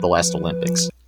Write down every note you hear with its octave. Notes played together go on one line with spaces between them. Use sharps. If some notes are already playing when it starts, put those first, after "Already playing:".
Already playing: F3 B4
F3
F3